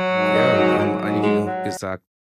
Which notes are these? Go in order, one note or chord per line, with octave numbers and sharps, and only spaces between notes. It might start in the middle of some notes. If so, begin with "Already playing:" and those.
Already playing: F#3
G#2
D#3
G#2
F#3
G#2
F#3 G#3
F#3